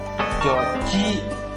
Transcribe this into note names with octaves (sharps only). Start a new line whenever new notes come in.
G#3 B3 A4 C#5 D#5
D#4 A#4 A5 C#6
D#5 G5 D#6
G#3 C4 C#5
G#3 C4 B4 F5